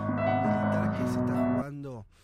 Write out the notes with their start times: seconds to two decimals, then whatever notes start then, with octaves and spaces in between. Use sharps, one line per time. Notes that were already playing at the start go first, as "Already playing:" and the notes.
Already playing: G#1 G#2 C#6
0.09 B3
0.18 E5
0.26 G#1 F#5
0.45 G#2
0.62 G#1
0.81 B1
0.99 B2
1.16 B2
1.34 B2 E5